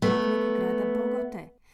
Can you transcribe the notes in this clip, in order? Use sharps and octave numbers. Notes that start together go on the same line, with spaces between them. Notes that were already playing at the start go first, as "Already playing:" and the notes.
A3 B3